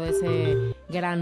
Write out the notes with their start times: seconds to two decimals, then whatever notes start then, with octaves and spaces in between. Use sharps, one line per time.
0.08 G4
0.27 A#2 F#4
0.45 G4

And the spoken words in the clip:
de ese gran